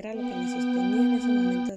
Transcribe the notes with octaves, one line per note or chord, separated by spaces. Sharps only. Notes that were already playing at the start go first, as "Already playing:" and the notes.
B3 G5